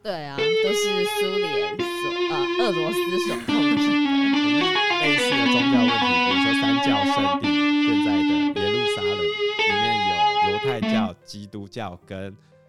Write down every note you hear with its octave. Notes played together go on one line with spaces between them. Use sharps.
A4
G#4
F4
D4
D4
C#4
D4
F#4
G#4
F4
D4
B3
C#4
B3
C#4
B3
C#4
B3
C#4
D4
G#4
A4
G#4
A3